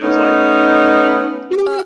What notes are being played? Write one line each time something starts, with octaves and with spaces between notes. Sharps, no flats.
A3 B3 C#4 D#4